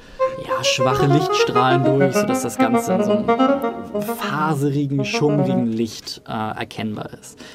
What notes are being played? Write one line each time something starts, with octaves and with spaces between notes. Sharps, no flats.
C5
C5
C#5
C5
G#4
F#4
F4
F#4
G#4
A#4
G#4
F4
D#4
F#3
G#3
C4
C4
A#3
F#3
G#3
G#3
A#3
C4
C#4
A#3
G#3
A#3
G#3
F#3
G#3
A#3
G#3
F#3
F#3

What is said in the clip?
ja, schwache Lichtstrahlen durch, sodass das Ganze in so einem faserigen, schummrigen Licht äh, erkennbar ist.